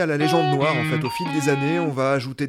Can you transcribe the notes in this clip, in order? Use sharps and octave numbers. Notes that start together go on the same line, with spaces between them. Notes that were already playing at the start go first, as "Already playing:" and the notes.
F#4
D#3
A#5
C#4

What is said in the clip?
à la légende noire, en fait. Au fil des années, on va ajouter